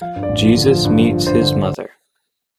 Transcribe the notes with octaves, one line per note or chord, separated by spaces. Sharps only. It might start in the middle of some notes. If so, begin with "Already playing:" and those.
F3 F5
G2
D5
A1
F3
D3
F3
G2
F3
F3
G2 C5
D3